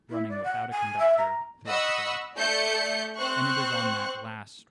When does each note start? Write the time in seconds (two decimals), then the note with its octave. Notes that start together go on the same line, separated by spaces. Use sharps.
0.10 E4
0.29 D5
0.44 F#5
0.71 G#5
0.99 E5
1.18 A#5
1.68 D#5 F#5 B5 C#6 E6
2.37 A3 D5 G6 C#7
3.18 C4 C5 C#6 F#6